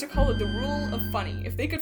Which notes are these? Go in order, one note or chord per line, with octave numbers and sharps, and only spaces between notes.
F#1 G#3 F4 G6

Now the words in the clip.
to call it the rule of funny. If they could